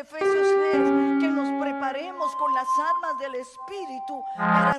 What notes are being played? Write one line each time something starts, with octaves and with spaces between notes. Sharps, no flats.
G4
C#4
C6
G5
F3 G#3